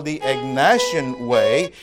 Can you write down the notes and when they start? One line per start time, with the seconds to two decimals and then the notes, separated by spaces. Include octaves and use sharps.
0.21 G#4
0.76 B4
1.31 C#5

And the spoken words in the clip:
the Egnatian Way.